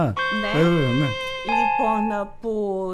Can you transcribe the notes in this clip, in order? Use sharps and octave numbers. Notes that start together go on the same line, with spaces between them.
C5 C#6 G6
G#5 A5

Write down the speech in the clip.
α, ναι. ναι λοιπόν που